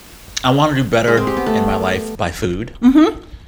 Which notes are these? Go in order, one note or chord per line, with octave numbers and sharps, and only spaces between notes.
G#3
C4
G4
B3
A3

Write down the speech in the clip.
I want to do better in my life by food, mm-hmm.